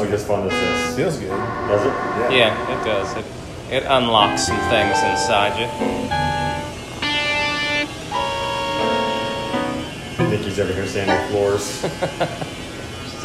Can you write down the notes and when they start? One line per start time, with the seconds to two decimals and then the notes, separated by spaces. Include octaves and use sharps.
0.50 B3 G#4
1.30 G3 A#3 B3 D4 F4 F#4
4.21 C3 E4 G#4 G5
4.47 F2 D3 F4 G4 C6
4.90 A#4 B4 D5 A5
5.79 F#2 A3 C4 B4
6.11 E2 D3 B3 D4 G#5
7.03 D4
8.11 A#4 C#5 G#5 B5
8.79 A3 A#3 C4
9.53 B3 C#4 D#4
10.19 B2 E3 F3
11.07 C#4 D#4 G4 F#5 A5 B5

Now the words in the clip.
like as fun as this. Feels good. Does it? Yeah. Yeah, it does. It it unlocks some things inside you. Nikki's over here sanding floors. She's